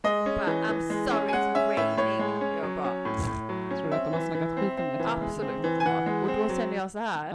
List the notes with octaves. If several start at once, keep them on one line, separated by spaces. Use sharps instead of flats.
G#3 D#5
C#4
E3
E3
G#3
C#4
G#5
G#3 F#5
C#4 E5
A2 E5
A2 C#5
G#3
C#4
F#3
C#4
A2
A2
F#3
C#4
C4 E5
E3
E3
C4
C4
E3
G#3
C4
E3
G#5
E3 F#5
G#3
C4
F#3